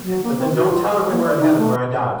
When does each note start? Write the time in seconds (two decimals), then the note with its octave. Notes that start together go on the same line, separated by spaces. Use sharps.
0.03 F#3
0.24 A#3
0.39 C4
0.54 F#4
0.69 F4
0.86 G#4
1.10 A#3
1.26 D5
1.40 D#4
1.58 A3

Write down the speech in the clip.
but then don't tell her when we're in heaven where I die.